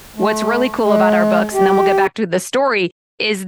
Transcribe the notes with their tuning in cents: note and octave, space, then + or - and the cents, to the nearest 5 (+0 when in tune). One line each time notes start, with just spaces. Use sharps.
A3 -30
G#3 +35
G4 -15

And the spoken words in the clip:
what's really cool about our books, and then we'll get back to the story, is